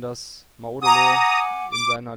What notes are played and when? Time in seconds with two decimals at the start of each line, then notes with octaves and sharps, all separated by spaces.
0.82 F#5 G#5 A#5 D6 D#6
1.71 D6